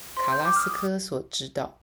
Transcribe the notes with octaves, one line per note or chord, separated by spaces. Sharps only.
C5 C6
G6
G5 D6
F6
D#6